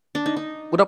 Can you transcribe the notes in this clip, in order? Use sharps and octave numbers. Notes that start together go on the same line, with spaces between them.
D4
D#4
D#4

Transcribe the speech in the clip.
Udah